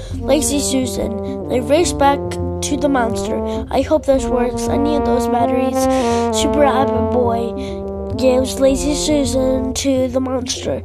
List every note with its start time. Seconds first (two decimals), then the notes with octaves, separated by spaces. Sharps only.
0.21 A#3
0.52 G3
0.82 G3
1.43 D3
1.74 D3
2.04 F3
2.96 G3
3.27 A3
4.18 A#3
4.48 A#3
5.40 C4
5.72 C4
6.02 A#3
6.31 A3
7.23 G3
8.16 A3
8.45 G3
8.77 F3
9.07 A#3
9.38 A3